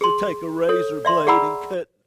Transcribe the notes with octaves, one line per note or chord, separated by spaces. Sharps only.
G#4 C6
A4 C#5
D5 E5 C6
G#4 D5 F#5 A#5 B5 E6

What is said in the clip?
to take a razor blade and cut